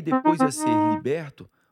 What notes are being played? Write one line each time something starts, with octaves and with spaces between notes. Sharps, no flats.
C4
D#4
C4
D#4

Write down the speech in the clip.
depois ia ser liberto,